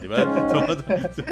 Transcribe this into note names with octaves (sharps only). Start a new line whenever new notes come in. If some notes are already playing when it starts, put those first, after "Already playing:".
G#2 D#3 G#3 C#4 F4